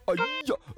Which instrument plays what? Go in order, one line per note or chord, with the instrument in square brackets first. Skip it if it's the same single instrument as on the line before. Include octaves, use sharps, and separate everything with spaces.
[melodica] A#4 [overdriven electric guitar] C5